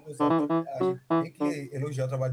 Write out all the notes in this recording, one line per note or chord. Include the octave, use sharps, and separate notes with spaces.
D3
E3
D3
E3
F#3
E3
D3